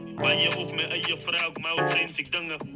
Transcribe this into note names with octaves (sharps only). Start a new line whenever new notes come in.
A#1 D3 G3
D3 F3 F#4 G#4